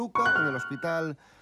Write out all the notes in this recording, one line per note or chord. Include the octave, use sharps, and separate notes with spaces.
C#6
F#6
F6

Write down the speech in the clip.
UCA, en el Hospital